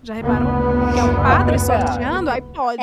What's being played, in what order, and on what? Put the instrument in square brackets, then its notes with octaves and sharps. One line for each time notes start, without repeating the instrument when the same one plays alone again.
[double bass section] F#1 D2 B3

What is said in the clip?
Já reparou? Que é um padre é sorteando, aí pode.